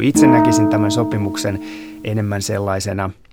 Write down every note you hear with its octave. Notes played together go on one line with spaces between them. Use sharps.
A3 D#4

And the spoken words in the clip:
Itse näkisin tämän sopimuksen enemmän sellaisena